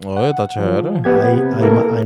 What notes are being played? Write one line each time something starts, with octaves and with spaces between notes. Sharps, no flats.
F#5
F3
B3 G4 G#6
C3
A#3 B3 E4 A4 A#4